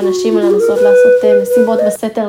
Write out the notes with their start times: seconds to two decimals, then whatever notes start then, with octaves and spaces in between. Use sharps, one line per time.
0.01 F#4
0.31 F4
0.41 F4
0.51 G#4
0.60 A#4
0.75 B4
1.50 B4
1.79 D#5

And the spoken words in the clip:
אנשים ולנסות לעשות אה, מסיבות בסתר